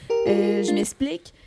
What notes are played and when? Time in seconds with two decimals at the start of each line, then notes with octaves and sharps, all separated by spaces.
0.10 G4 A#4
0.26 F4 G#4
0.43 F4 G#4
0.68 D4 F4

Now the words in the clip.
Euh, je m'explique.